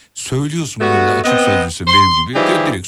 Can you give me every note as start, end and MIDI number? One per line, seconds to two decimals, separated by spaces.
0.81 1.18 55
0.81 1.18 57
0.81 1.18 59
0.81 1.18 66
1.24 1.63 59
1.24 1.63 60
1.24 1.63 75
1.87 2.21 84
2.35 2.71 52
2.35 2.71 53
2.35 2.71 55
2.35 2.71 63
2.35 2.71 67
2.35 2.71 68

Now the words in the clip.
Söylüyorsun bunu bir de açık sözlüsün benim gibi. Diyor direkt